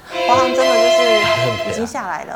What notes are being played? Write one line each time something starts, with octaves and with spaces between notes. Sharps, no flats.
E4 F4 C5
F4 E5 C6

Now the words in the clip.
华航真的就是已经下来了。